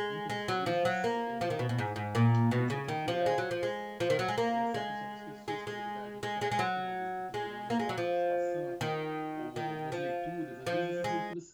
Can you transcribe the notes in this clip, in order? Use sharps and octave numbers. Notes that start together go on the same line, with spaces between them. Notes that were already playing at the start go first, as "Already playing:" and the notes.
Already playing: G#3
G#3
F#3
F3
F#3
A#3
F3
D#3
B2
B2
G#2
G#2
A#2
B2
C#3
D#3
F3
G#3
F#3
F3
G#3
F3
D#3
F#3
G#3
A#3
G#3
G#3
G#3
G#3
G#3
G#3
F#3
G#3
A#3
G#3
F#3
F3
D#3
D#3
F3
F3
G#3